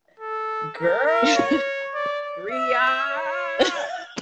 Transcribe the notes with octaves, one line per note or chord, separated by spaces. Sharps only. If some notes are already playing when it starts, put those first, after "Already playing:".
A4
A#4
A#4
C#5
D5
E5
C#5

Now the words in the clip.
Girl, Ria,